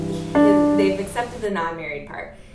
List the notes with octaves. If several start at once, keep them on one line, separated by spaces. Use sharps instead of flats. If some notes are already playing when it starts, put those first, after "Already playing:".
Already playing: G2 E3
D4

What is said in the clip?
his, they've accepted the non-married part.